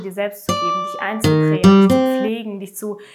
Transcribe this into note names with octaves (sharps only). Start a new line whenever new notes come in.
D5
D#3
G3
C4